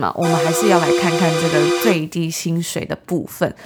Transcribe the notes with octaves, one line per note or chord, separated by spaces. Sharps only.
F4 B4 G5 D6 D#6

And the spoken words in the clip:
嘛，我们还是要来看看这个最低薪水的部分。